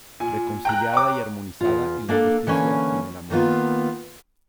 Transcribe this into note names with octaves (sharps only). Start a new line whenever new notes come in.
A#2 G#5
G5 A#5 F#6
C#5 D6
E2 F4
A#3 D4 A4 F5
D3 E3 A#3 C#4
D#3 A#3 B3 F4